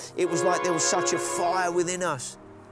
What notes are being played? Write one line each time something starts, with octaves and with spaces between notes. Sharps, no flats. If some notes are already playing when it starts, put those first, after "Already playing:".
F4 G#4 B4 C#5